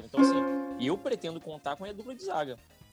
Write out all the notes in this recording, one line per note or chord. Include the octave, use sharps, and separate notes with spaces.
C#4 F4 C5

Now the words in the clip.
Então, assim, eu pretendo contar com a dupla de zaga.